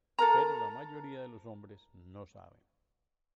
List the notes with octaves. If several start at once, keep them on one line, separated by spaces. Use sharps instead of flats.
A4 A#4 A#5